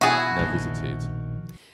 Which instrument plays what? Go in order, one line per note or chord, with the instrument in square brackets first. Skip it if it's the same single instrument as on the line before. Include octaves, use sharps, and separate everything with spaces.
[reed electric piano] B2 [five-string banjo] E4 G#4 [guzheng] F#4 A5
[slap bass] A#1 D#3